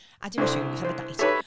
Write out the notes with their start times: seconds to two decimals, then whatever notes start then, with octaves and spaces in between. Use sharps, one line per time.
0.38 C2 D4 A4 C5
0.85 C5
1.19 D#4 G4 A4 B4 C#5 E5